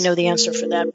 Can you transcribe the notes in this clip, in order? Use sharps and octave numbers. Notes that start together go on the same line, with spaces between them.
A3 A#4
B4
D4 F4
B4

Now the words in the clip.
know the answer for that,